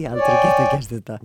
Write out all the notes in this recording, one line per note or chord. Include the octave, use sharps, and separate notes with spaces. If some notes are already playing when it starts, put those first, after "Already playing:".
C#5 D5 G5 G#5